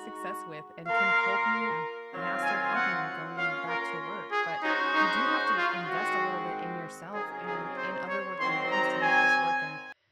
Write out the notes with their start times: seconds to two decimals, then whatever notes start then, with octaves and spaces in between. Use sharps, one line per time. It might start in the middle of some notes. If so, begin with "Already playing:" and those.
Already playing: G#3 D#4 F#4
0.87 A#3 F4 A#4 F5
2.13 D#3 F#3 C4 F4
2.43 G#5
2.75 F#5
3.37 A#3 C#4 F4 F5
3.69 A#4
4.31 G#4
4.62 G#3 C#4 D#4 F#4 C5
4.94 D#4
5.26 D#4
5.57 F4
5.88 D#3 G#3 C4 F#4
7.13 C#3 F#3 C4 D#4 G#4 A#4
7.46 G#4
7.77 C5
8.08 C#5
8.39 D#3 F#3 C4 F#4 C6
8.71 A#5
9.02 G#5